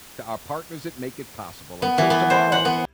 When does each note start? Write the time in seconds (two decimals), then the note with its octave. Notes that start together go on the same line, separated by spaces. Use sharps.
1.82 B3
1.98 E3
2.10 B3
2.30 C5
2.52 F#5
2.65 B3